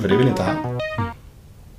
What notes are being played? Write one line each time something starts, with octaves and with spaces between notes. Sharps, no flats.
B3
F#3
D#4
B2
D#5
A#3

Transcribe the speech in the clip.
För det vill inte han.